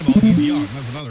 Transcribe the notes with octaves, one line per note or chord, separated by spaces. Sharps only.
C4
G#3
A3
F3
D4